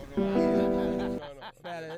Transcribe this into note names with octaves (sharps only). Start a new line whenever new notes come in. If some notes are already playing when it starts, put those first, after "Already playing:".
G3
B3 E4
G3